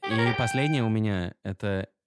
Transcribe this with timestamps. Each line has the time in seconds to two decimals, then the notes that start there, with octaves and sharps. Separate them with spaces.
0.03 G4
0.11 C#5
0.18 A#4
0.26 G4
0.33 G5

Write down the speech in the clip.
И последнее у меня— это